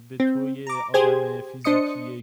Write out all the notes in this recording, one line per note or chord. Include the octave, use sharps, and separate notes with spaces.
C4
A#5 D6
G4 G#4 C5 G#6
D4 C5 D#5 D#6 C#7